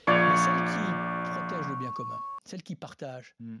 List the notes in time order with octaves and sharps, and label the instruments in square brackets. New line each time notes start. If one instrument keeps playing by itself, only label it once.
[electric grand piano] A#1 F4 D5 [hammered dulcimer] C#5